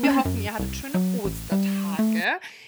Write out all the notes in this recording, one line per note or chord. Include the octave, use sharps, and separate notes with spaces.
C#4
F#2
C2
F#3
A1
G3
A3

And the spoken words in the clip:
Wir hoffen, ihr hattet schöne Ostertage